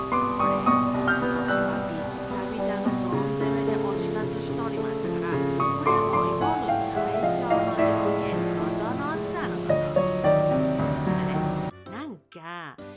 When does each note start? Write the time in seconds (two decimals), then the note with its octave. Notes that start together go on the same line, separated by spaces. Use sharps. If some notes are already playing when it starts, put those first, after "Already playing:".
Already playing: C2 C#6 D#6
0.12 B3 C6 D6
0.39 G3 C#6 D#6
0.66 B2 C#6 D#6
0.94 C2
1.07 F6 G6
1.22 B3
1.48 G3 E6 F#6
1.76 B2
2.04 C2
2.30 B3
2.58 G3
2.86 B2
3.12 C#3
3.41 C#3
3.67 A3
3.94 F3
4.22 C#3
4.49 C#3
4.77 A3
5.04 F3
5.32 C#3
5.58 C#3 C#6 D#6
5.86 A3 C6 D6
6.13 F3 C6 D6
6.40 A2 F#5 G#5
6.68 A2 F5 G5
6.95 G#3 E5 F#5
7.14 E5
7.22 F3 D#5 F5
7.50 A2 D#5 F5
7.77 A2 D5 E5
8.05 G#3
8.32 F3
8.59 A2
8.87 A2
9.15 G#3
9.42 F3
9.69 D2 C#5 D#5
9.96 F#3 C#5
10.24 D#3 D5
10.51 C3
10.79 D2
11.06 F#3
11.34 D#3